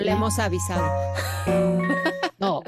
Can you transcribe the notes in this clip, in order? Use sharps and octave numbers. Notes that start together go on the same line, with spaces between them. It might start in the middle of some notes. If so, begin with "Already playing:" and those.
F#2 G#5 C6
F#2 C#5 F5 A#5 D#6
F3 F#3 A#3 F#4 A#4 D5
C#6 A#6
C#5 A#6